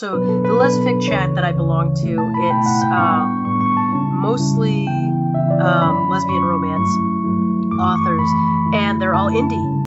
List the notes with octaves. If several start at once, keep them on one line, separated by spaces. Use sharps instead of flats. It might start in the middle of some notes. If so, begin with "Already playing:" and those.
B2 F#3 B3 D4 B4
A4
B4
B2 F#3 B3 D4 B4
D2 C#3 E3 C#5
D2 C#3 E3
B2 A3 E4
A5
B5
B2 A3 E4 G5
F#5
G5
A2 G3 B3 D4 C#6
A2 G3 B3 D4 C#6
C#6
A5
C#3 G3 C#4 E4
C#3 G3 C#4 E4
C#3 E3 B3 E4 G5
C#3 E3 B3 E4 E5
D5
C#5
F#2 D3 F#3 C#4 B5
F#2 D3 F#3 C#4 C#6
G2 F#3 A3 E4 C#6
G2 F#3 A3 E4
F#2 E3 A3 D6
C#6
F#2 E3 A3 B5
F#2 D3 A3 E4
F#2 D3 A3 E4 A5
C#3 G3 C#4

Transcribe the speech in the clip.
So the Lesfic chat that I belong to, it's um, mostly um, lesbian romance authors, and they're all indie.